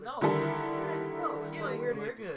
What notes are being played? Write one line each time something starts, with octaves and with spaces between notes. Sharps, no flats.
D3 D#3 G3 E4 A4 A#4